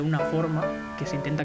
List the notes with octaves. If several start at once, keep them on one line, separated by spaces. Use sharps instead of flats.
D2 B4 E5
D2 D5
F#3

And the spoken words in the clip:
una forma que se intenta